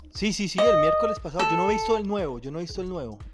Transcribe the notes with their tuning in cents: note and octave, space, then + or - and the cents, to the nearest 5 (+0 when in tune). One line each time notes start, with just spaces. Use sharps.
D#5 -10
A4 +0